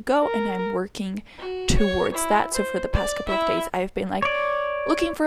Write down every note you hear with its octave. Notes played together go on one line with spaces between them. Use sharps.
A#4
F#4
C#5
E4
C5
D5
E4 E5
C#5 D5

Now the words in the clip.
go and I'm working towards that. So for the past couple of days, I've been like, looking for